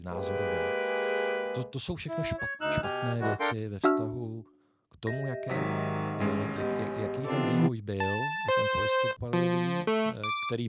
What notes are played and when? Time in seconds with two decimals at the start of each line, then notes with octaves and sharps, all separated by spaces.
0.10 G#3 A#3 G4 G#4 B4
2.09 E4
2.38 C#5
2.61 D2 D#4 E6 F#6
2.83 B2 G4 G#5 F6
3.21 E3 G3 G#3 F#4
3.40 D4 A4 A#4 F5 G5 C6
3.84 D4 F#4 E5 E6 F6
5.07 G4 D#5 E5 A#6
5.49 G#1 G#2 D#3 F#3 B6
6.20 A1 G#3 C#4
6.56 B3 G4 D#5
7.25 E3 B3 C4 D4 F4 A4
8.00 A5
8.48 C5
9.33 F3
9.87 A3
10.24 D6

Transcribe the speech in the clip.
názorové. To, to jsou všechno špat, špatné věci ve vztahu k tomu, jaké, jak, jaký ten vývoj byl, i ten polistopadový, který